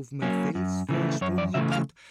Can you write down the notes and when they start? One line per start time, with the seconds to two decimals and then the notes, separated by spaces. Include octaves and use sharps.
0.22 F#3 A#3 C#4
0.55 F#2
0.89 C#3 E3 A3
1.21 F#2 C#5
1.38 D5
1.54 C#3 E3 A3 E5
1.72 F5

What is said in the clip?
auf einem Felsvorsprung hockt,